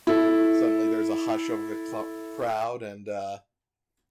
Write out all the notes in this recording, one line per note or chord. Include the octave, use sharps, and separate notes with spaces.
E4 A4